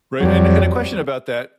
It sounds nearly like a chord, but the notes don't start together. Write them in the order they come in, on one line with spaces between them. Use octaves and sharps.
F#3 F2 G3